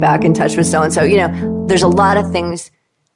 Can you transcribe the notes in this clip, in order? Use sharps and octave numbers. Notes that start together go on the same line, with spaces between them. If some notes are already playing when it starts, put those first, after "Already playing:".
Already playing: D#3
A3
F2
F2
A3
F2